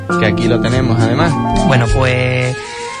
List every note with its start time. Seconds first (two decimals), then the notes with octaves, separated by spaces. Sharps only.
0.09 F3 D6 F6
0.28 A2
0.46 A2
0.63 A2
0.82 A2
1.00 C#4
1.18 A#2 A#5 D6
1.31 A5 C#6
1.36 A#2
1.45 F5 A5
1.54 G3 E5 G5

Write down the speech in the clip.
que aquí lo tenemos además. Bueno, pues